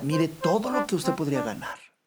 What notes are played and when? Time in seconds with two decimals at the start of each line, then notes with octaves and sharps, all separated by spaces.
0.12 C5
0.42 C5
0.73 D4
1.04 C4
1.35 D4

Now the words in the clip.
Mire todo lo que usted podría ganar